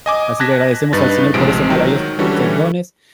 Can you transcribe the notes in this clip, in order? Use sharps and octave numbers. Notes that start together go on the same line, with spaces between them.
D#5 G#5 D6
A5 F#6 G#6 A#6 B6
G2 D#4 B4 A6 A#6
A1 C3 F3 G#3 D7
D#3 F#3
D3 E3 G3 C#4 F#4 A4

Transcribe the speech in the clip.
Así que agradecemos al Señor por esos maravillosos dones.